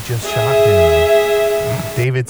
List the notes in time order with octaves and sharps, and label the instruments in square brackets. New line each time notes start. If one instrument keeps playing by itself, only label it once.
[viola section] G#4 E5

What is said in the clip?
just shot him. David